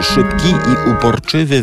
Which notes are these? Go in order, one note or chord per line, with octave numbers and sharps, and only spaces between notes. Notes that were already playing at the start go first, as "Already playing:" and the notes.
Already playing: D#4 G#4 C#5
G3
G3
E3
G3
D#3 D#4 G#4 C#5
C#3